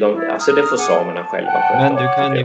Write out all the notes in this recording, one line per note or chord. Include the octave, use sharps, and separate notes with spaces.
E4 D5
A#5 D#6 F6
G#4 F#5 G#5 D6
A5
F#5 G5 A5 F#6
C#5 F#5 D6